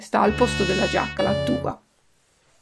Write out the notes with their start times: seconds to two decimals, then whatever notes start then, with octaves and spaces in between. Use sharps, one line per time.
0.25 D2 F#4
1.19 F2 C#3 D5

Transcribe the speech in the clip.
sta al posto della giacca, la tua.